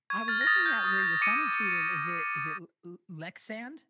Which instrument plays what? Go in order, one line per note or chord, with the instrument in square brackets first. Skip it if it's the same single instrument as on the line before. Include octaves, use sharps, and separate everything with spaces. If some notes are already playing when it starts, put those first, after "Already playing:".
[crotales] C#6 G#6
F6 A6
A#6
D#6 A6
G6
D#6
G6
D6 C#7 D#7